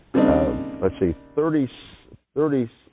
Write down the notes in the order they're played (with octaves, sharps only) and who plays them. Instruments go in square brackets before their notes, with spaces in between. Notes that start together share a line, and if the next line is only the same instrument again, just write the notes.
[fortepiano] C#3 G3 A#3 C4 D4 D#4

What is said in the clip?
uh, let's see, 30, 30